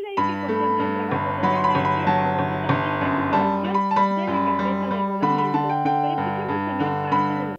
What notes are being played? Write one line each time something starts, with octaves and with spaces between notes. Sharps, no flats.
G2 B5
A3
G2
G1
F#3 B5
C6
B5
G1
B5
F#3 A5
G1
G1
F#2
G3 A5
G3
B5
A5
G3 B5
F#2
G3
G3
D3 B5
B5
D3 A5
G5
D3 G5
G2
G2
D3
G2 B5